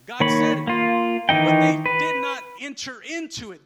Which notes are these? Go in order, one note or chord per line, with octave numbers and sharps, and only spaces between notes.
D#3 A#3 C#5 B5
A#3 F4
D#3 E3 D#4 G5
B4